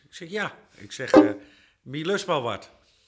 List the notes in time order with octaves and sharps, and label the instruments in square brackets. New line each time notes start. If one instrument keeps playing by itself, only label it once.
[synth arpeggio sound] D4 D#4 G4 G#4 C5